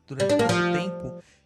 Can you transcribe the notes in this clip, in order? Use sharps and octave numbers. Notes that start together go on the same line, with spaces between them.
G3
D4
A#3
F3